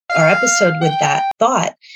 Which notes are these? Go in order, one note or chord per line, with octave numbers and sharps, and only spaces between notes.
F5
G5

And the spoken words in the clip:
our episode with that thought,